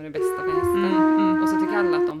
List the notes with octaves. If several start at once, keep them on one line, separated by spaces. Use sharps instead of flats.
A#4
F#4
F4
D#4
F4